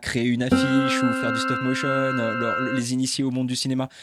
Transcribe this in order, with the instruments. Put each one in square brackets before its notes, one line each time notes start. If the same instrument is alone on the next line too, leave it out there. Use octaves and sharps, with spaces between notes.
[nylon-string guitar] C4 [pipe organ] C5 E6 F6